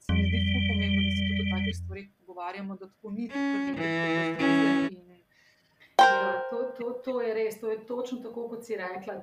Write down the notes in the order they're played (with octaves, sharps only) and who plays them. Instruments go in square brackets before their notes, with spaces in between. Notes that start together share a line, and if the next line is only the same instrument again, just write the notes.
[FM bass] F2 [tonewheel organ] G3
[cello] C#4
E3
E3 C#4
[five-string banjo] A#4 C5 G5